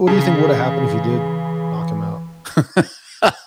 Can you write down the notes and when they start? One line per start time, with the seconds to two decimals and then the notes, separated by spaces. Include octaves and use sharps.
0.07 C#3 E3